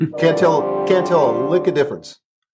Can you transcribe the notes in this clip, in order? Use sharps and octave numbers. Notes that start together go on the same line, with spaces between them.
F2 D3 G3 A#4 D5
G4 C5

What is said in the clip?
can't tell, can't tell a lick of difference.